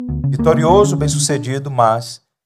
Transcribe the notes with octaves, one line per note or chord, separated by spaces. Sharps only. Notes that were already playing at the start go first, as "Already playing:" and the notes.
Already playing: B3
D2
C#3
D2 A#3
C#3 A#3
D2 B3
D3 C#4
D2
D3
D4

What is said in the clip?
vitorioso, bem-sucedido, mas